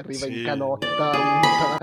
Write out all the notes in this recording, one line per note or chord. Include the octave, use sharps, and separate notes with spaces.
D5
G#4
B5